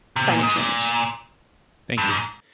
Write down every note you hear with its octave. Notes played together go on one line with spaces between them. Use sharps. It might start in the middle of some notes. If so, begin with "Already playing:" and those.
C3
A#2
G#2
A#2
G2
G#2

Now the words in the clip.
Climate change. Thank you.